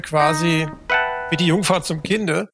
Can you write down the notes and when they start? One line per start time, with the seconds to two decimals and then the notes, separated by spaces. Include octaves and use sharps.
0.20 D#4
0.90 B4 E5 F#5 G5 A5